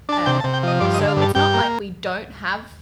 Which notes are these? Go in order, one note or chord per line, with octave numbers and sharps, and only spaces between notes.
D4 A5
C3 G5
A5
C3
G5
F3 D#5
G2 D5
D#5
D3
F5
G2 A5
G2 G5
A#3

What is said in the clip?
uh, so it's not like we don't have